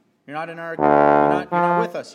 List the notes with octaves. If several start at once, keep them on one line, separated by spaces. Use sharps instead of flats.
D2
F3